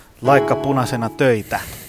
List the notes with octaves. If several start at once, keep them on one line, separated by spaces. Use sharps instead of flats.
D3 E4 F#4 G#4 G#5